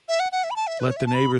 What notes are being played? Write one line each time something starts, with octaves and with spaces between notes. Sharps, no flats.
E5
F#5
F#5
E5
B5
A5
E5
B4
C#5
E5
A5
B5